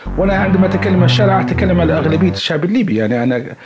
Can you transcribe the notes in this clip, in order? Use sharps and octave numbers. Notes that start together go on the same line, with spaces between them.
F#1
G2
B2
E2
E2
G2